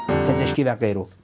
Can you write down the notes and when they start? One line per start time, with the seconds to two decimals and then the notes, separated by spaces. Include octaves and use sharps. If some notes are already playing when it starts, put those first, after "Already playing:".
Already playing: A#5
0.08 F2 D3 G3